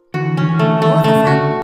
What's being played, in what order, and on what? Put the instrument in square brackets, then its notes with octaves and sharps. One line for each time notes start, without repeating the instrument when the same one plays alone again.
[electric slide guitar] D3 E3 [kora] F#4
[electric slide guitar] D#3 [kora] C#4
[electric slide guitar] D3 E3
[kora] A3
[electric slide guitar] D3
[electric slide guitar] D#3 [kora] A3
[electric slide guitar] C#3 [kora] A3
[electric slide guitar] C#3
[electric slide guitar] D3 [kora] F#4